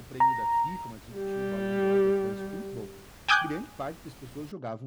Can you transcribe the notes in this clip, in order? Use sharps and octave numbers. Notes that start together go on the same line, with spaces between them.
A#5
G3 G4
G5 G#5 D6 D#6 F#6 G6